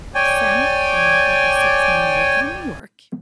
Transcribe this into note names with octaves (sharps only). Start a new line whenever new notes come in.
C#5 D5 G5 G#5